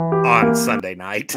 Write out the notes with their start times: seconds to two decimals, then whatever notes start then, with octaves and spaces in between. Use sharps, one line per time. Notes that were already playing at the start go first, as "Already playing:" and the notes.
Already playing: E3
0.12 G4
0.42 A#3